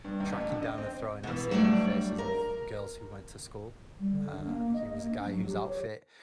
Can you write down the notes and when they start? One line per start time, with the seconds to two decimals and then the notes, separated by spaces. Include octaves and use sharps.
0.05 G2
0.20 D#2
0.32 A1
0.50 D3
0.62 D#5
0.78 C4
1.23 B2 E3
1.51 F#3 G3 A3 D4 C#5 D5
2.18 A#4
3.99 G3
4.12 D3
4.33 D4
4.46 A#3
4.74 D#5
4.92 A#3
5.11 D4
5.25 F#3
5.46 G4
5.69 C#5